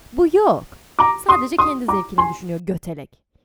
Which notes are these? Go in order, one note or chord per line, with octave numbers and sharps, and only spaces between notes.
A#5 D6
C6 D#6
C6 D#6
A#5 D6
G#5 C6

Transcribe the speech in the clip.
Bu yok. Sadece kendi zevkini düşünüyor götelek.